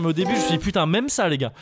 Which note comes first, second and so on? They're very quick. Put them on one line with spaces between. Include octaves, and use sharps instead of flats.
B4 G4 C4 D#4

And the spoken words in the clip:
Mais au début, je me suis dit putain, même ça, les gars.